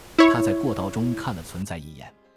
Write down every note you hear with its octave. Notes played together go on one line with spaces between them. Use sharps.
E4 C#5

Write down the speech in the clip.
他在过道中看了存在一眼。